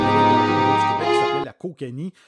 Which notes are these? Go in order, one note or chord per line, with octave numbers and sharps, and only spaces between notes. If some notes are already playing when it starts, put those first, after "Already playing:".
Already playing: G#2 F3 G#3 B3 D#4 G4
F4 G#4